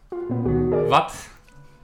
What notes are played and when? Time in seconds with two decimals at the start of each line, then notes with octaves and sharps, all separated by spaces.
0.12 F4
0.29 A#2 B3
0.46 C#2 D#3 F#4
0.72 G#4 A#4 D5